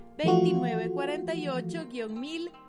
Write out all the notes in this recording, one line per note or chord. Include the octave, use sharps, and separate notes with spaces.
E3 F3 A3 F4 F#4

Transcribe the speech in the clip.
2948-1000